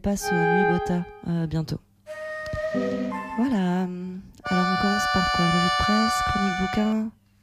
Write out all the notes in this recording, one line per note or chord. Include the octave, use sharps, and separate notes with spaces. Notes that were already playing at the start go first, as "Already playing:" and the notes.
G#4 G5
D#5
G3 B3 C4
A5 C6
D5 F#5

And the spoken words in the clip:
passe aux Nuits Bota euh, bientôt. Voilà. Alors on commence par quoi? Revue de presse, chronique bouquin,